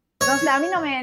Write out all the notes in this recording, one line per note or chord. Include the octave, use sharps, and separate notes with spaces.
C#5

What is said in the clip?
no Sí. sé, a mí no me...